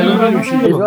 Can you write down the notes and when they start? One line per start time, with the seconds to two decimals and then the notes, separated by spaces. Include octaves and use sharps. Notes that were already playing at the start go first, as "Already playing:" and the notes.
Already playing: A3
0.46 C4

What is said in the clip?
daquilo, Ele viu né?